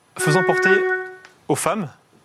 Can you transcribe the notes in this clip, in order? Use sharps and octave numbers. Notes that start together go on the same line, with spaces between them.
F#4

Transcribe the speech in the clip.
faisant porter aux femmes